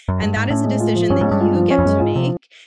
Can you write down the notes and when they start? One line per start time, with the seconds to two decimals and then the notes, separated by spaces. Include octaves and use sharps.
0.08 F#2
0.22 G2
0.36 G#2
0.49 A2 C#4
0.64 G#3
0.80 F4
0.95 F3
1.10 G2 C#4
1.21 G#2 G#3
1.31 G2
1.41 F4
1.55 F3
1.70 C#4
1.79 F2
1.85 F#2 G#3
2.00 G#2 F4
2.16 C3 F3